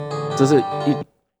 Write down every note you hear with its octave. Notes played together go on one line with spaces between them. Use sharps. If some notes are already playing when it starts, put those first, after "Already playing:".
Already playing: D3
A1 G#4
G2 G4
G3
D3
F4